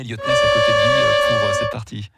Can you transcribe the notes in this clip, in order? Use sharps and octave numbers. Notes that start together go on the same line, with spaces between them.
C#5 D5